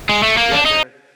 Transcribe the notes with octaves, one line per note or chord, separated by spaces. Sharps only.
G#3
A3
A#3
D4
D#4